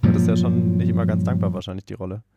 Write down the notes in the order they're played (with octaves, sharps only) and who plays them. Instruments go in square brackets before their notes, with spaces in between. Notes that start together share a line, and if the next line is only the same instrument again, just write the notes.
[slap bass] G2 A#2 F3 F#3